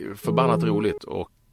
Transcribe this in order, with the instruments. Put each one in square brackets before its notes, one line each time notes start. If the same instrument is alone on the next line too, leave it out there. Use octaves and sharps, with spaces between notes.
[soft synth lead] E3 [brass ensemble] G#4